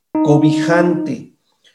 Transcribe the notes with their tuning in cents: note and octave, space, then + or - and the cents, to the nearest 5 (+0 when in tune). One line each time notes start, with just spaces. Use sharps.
D#4 +0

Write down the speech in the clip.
cobijante.